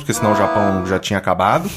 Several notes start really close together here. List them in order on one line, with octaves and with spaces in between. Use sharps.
A#3 B4 E4 B3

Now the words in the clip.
porque senão o Japão já tinha acabado.